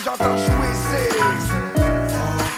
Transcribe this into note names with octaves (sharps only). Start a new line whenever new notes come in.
G2 A4 E5 F5
G#2 C3 B5 F#6
F#3
D4 E4 D#5